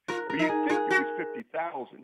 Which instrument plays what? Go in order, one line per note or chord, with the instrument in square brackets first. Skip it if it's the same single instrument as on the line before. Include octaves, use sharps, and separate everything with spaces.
[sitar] F4 [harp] A#4
[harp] A#4
[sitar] D#4
[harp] G#4
[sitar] F4 [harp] G#4
[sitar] F#4